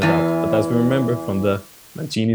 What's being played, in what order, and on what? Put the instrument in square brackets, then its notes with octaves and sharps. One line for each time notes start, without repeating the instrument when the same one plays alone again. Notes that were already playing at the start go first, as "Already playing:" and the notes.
[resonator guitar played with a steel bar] E2 E3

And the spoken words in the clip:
it out. But as we remember from the Mancini